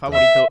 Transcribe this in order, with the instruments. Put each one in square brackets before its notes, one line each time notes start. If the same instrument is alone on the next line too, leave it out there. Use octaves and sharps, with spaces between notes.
[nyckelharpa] E5